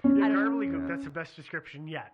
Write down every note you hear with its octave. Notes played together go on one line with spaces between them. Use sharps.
C#4